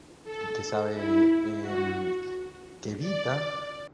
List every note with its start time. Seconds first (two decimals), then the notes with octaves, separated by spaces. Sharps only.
0.24 A4
0.93 E4
1.61 F#4
2.99 D5